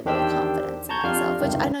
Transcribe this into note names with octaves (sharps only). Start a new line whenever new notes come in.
E2 D#3 D4 G4 C5 E6
A5 A#5 C#6 G6 G#6
F2 D4 F4 G4 F5 F6
C#2 G2 C3 D#3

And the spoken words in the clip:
little confidence in myself, which I know